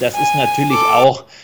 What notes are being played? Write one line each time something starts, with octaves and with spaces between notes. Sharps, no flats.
G#5
A4 D6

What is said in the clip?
Das ist natürlich auch